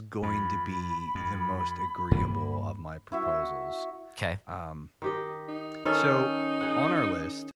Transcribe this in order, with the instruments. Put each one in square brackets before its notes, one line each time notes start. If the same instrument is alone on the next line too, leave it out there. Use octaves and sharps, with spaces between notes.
[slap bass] F2 [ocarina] B5
[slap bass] F2
G2 A#3
[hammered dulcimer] E4 F#4 E5
[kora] D#3 G4 D#5
[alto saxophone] D#4
[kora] D#3 C#4 A4 [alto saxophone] D#4
[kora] G#4 F#5